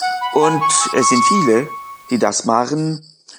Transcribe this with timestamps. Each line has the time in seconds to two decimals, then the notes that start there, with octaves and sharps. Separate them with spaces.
0.01 F#5
0.21 B5
0.41 G#5
0.61 C#6
0.81 E6
1.00 C#6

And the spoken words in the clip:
Und es sind viele, die das machen.